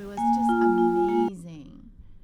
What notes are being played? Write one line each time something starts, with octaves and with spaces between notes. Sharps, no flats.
A#3 G#5
F4
F4
A#3